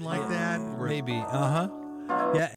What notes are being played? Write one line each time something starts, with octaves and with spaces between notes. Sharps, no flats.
A2 F#3
D4
D#4
D4
B2 F#3 F4
E4